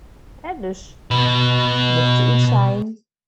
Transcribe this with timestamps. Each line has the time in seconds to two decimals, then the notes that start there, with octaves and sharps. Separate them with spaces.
1.11 B2 B4